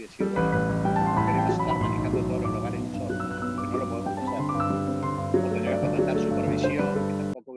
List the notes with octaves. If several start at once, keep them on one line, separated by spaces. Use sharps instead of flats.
G3 A4
A1 B4
A2 B4
A1
G3 G5
A5
A1 C6
A2 B5
A5
A1 G5
F#3 A5
B5
B1
B5
A2 C6
B1
F#3
B1
A2 D6
B1
B3
G2
F#3 F#6
E6
G2 F#6
F#6
B3 E6
G2 D6
F#3 D6
G2
G3 G5
A5
C4
B5
D3 C6
D6
G2
E6
G3
C4
D3 C6
G2
F#3
A3
G2 D5
G1
F#3
A3
G2
G1
D3 C5
G3 B4
G2 A4